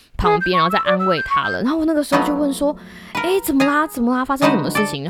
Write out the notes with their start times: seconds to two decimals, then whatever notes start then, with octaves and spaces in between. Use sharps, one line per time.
0.23 G#4
0.40 G6
0.53 C#6
0.69 E6
0.85 D5
0.99 E6
1.17 G6
1.29 C#6
1.42 G6
2.12 F3 F#3 A3 B3 D#4
3.15 A#4 B4
3.60 G#4 G#5 A#5
4.42 D3 G#3 D#4 F#4 B4 C5
4.75 A4 D5